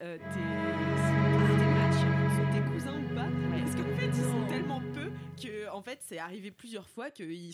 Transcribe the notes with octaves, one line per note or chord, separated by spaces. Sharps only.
F#2 C#3 G#3 E4 G#4
F#2 C#3 E3 B3 G#4